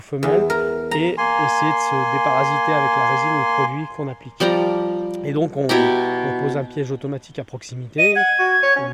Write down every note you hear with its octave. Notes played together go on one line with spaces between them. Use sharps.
E2
A#4
A#5
A#3 G#5 C6
F3 G3 D5 A#5
B2 E4 G4 A#5
D#5 D#7
F#5 G#6
F#4
C#5
C#4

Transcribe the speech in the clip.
femelle et essayer de se déparasiter avec la résine ou le produit qu'on applique. Et donc on, pose un piège automatique à proximité et on